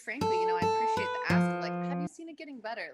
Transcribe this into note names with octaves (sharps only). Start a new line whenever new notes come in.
A4
A4
B4
F3